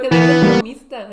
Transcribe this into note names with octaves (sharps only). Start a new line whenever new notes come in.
E3 B3
G3 A#3